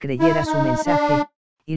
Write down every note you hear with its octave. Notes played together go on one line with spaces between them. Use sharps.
E4
D#4
D4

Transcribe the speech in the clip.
creyera su mensaje, y